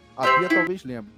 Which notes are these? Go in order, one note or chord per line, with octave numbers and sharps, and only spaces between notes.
C4 G4 C5 E5
E4